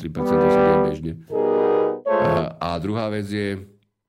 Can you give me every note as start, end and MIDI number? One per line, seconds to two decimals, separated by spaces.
0.19 0.90 55
0.19 0.90 59
1.32 1.95 47
1.32 1.95 55
1.32 1.95 59
1.32 1.95 63
1.32 1.95 68
1.32 1.95 70
2.07 2.38 56
2.07 2.38 57
2.07 2.38 65
2.07 2.38 72
2.07 2.38 73